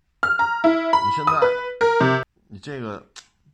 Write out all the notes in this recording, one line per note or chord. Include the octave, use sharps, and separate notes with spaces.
F6
A#5
E4
B5
D#6
B4
A#4
C3